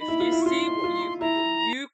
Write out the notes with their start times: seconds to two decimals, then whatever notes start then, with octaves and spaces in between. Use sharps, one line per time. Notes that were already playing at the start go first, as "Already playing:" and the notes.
Already playing: D#4 B5
0.08 E4
0.20 F4
0.32 E4
0.42 C#6
0.46 F4 C6
0.84 F4
1.21 E4 A#5